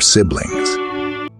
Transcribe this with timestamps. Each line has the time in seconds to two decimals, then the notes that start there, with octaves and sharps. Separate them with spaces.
0.48 D4 F#4
0.93 D4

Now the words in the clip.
siblings.